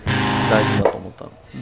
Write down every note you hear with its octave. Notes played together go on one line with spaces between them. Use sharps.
G#2 C3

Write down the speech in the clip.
大事だと思ったの。